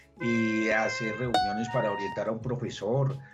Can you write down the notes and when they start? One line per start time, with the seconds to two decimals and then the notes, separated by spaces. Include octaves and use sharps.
0.21 C5
1.34 F#5
1.69 A#5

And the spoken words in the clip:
y hacer reuniones para orientar a un profesor.